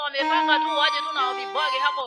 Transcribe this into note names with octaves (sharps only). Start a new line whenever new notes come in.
D#4
D6
G4
C6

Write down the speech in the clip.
wamepanga tu waje tu na wavibwage hapo